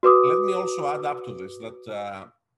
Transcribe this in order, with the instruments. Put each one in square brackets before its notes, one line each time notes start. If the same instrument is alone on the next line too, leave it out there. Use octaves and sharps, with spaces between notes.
[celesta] F#4 B4 D6 D#6